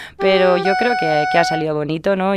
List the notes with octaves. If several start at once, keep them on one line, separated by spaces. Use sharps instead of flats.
G4
F#5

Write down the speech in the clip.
pero yo creo que, que, ha salido bonito, ¿no?